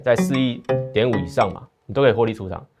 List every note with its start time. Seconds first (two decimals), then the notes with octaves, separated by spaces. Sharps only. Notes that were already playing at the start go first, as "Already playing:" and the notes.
0.18 F#3
0.34 C#6
0.69 C3
1.13 C#3
1.41 C#6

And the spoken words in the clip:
在四亿点五以上嘛，你都可以获利出场。